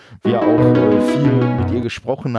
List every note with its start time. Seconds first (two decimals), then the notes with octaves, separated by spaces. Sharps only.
0.25 G#3 F#4
0.41 D#4 E4
0.58 B2 B3
0.75 B3 C#4
0.91 G#3
1.08 E4
1.25 B2
1.41 C#4
1.58 F#2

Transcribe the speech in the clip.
wir auch äh, viel mit ihr gesprochen